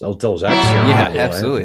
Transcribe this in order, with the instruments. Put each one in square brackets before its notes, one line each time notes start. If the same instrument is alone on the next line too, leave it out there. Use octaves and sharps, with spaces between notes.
[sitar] F#3 B3 E4
[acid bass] A2 [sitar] G3
[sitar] F2 G#2